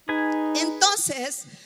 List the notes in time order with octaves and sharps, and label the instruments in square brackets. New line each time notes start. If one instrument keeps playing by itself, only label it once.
[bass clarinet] D#4 [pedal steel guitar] G#4 B4 G#5